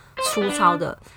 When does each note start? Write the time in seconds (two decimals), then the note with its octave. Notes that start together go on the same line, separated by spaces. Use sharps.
0.18 C5
0.26 D#5
0.34 D5
0.41 B3
0.49 D4